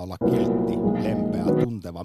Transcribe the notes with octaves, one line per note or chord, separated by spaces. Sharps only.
C2 A#2 F#3 B3
B1 A#2 F3 G#3
D#3 F#3 B3